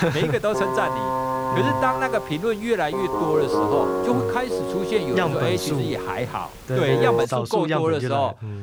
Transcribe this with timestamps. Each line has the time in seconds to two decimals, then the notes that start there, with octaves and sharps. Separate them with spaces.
0.54 C3
2.92 C3
3.12 G#2
3.32 F#2
3.51 G#2
3.71 F#2
4.50 F#2
6.88 A#2